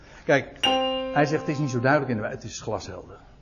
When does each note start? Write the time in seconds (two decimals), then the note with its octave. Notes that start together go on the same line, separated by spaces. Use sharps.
0.63 C4 G5 F7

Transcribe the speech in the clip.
Kijk, hij zegt het is niet zo duidelijk in de het is glashelder.